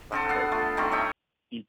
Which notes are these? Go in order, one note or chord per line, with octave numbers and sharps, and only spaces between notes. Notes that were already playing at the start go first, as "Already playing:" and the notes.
D3 C4 A4
B3 F5 F#5
A3 F4
D#3 G3 A3 C4
C#5 D#5 E5 G5